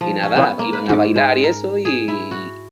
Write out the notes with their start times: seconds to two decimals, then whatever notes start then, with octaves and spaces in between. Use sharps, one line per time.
0.01 F3
0.23 C#4
0.36 B3
0.59 A#3
0.73 B4
0.89 G#2
1.16 G#3
1.44 A#4
1.85 G#4
2.08 E4
2.31 F#4